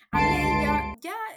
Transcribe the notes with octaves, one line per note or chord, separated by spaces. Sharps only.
G1 C#2 A5 C6 D7